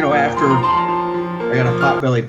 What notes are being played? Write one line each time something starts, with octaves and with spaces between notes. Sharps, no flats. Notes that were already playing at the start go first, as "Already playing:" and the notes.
Already playing: F3 F4 G5 A#5
A#2
F3 C6
A#5
F3 A5 C6
F3
F3
A#3
F3
F6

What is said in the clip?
know, after I got a potbelly